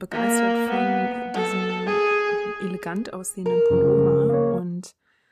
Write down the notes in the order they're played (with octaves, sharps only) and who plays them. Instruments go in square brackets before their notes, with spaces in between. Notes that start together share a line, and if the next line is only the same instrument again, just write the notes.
[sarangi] A#3
B3
A4
G#4
[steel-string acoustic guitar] A#4
[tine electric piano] F#2 C#3 F3
C#3 F3 G3
A#3 C#5